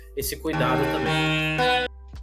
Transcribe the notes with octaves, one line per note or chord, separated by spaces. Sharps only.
D#2
D#3
B3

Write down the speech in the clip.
esse cuidado também.